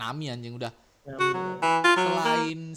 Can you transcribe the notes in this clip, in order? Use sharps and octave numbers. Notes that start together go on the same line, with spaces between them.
F#4
F#3
E3
F4
F#3
A#3